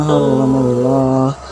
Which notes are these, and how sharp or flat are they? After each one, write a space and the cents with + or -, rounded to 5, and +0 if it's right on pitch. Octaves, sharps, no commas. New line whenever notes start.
A3 +0 G#4 +30 B4 +0